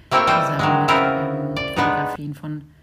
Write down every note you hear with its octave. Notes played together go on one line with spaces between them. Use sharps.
A3 A#3 C4 E4 C#5 G5
E3 G3 A4 C5 D#5 G5
D#3 F#3 G#3
C#3 B3 C4 E4 A#4
D5
G#3 B3 D4 D#4